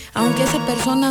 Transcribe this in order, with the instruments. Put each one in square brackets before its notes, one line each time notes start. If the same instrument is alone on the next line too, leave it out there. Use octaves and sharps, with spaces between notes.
[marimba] D#3 E3 E4 [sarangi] A#3 [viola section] B4 C#5 [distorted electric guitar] A#5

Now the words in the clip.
aunque esa persona